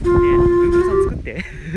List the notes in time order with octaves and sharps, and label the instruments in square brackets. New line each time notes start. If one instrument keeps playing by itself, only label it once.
[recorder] F4
F4
F#4
G4